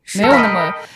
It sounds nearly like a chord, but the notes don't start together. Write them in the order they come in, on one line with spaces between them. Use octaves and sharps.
A4 A#4 B5 D#5 G5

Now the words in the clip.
没有那么，